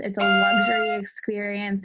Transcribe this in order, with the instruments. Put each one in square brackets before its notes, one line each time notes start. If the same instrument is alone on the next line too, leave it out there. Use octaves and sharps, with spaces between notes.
[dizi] F5 [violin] F6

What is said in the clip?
It's a luxury experience.